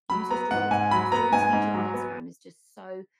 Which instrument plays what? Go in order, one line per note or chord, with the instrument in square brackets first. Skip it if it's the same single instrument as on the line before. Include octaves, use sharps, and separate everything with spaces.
[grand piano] F#3 B5
B3 A#5
G#2 F#5
G#2 G#5
F#3 B5
B3 A#5
G#2 G#5
G#2
F#3
B3